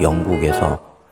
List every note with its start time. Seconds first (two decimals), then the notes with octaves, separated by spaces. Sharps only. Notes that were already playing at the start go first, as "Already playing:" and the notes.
Already playing: A#2 G#3
0.09 D#4
0.29 G#4
0.48 A#2 G#3 F#4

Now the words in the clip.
영국에서